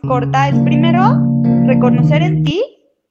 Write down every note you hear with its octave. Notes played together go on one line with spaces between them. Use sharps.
C#3
F3 A#3 D4
C#3
F3 A#3 D4
D#3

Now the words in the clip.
corta es primero reconocer en ti,